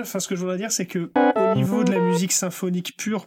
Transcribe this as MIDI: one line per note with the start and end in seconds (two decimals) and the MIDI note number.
1.16 1.31 60
1.16 1.31 62
1.16 1.31 71
1.16 1.31 78
1.16 1.31 80
1.36 1.53 69
1.36 1.53 76
1.55 1.65 48
1.72 1.91 59
1.96 2.17 70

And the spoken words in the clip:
Enfin, ce que je voudrais dire, c'est que au niveau de la musique symphonique pure,